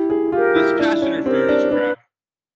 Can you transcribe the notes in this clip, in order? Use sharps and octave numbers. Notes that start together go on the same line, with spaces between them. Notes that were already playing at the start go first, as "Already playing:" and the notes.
Already playing: E4 G4
G#4
F4 G4 A#4
E4
D4 E4
C#4
C4 G4 A#4
D4
D4 B4